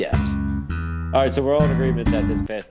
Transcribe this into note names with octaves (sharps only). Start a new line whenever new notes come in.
C#2 F#2
E2
A1 G2 E3
F#1 C#2 G2 D4